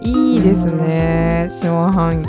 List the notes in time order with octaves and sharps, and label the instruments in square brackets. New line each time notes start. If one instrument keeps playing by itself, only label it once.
[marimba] D#4
[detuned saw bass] F3
A1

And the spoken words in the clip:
いいですね下半期。